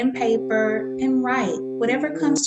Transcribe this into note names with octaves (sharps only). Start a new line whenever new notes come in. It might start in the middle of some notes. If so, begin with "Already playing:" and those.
C3
C#3
D3
E3
D#3